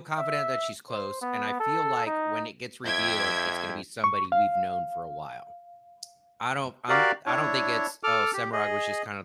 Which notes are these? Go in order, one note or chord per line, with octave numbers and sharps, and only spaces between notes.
E5
C5
B3
A4
D#4
F2 E5 G5 G#6
C#6
F5
F#4 G4 A#4 D5 F5 F#6
D4 E4 C#5
A4 D6 F6
G4
G#4 D#5